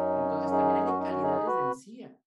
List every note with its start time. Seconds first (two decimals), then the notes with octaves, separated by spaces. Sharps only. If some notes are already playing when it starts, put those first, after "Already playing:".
Already playing: F#2 F#3 C#4 D#4
0.51 D#4 G#4
0.87 F#4
0.99 D#4
1.10 F#4
1.22 D#4 G#4
1.46 F#4 B4